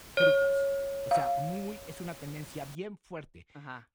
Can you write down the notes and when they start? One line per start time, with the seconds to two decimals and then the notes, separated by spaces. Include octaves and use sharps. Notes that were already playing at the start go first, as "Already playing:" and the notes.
0.17 C#5
1.11 F5